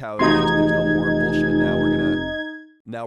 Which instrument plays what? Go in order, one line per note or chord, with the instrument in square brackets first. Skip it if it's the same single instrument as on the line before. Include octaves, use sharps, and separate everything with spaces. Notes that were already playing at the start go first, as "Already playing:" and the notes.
[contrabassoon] F1 [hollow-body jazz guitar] E2 F#4 C6 [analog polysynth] D#4 G#6